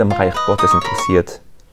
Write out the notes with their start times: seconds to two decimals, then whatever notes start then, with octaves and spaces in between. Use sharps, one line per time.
0.10 F4
0.34 B4 D#5
0.58 D#4 D#6
0.71 C#6
0.81 A#4 C#5 B5
0.98 C#6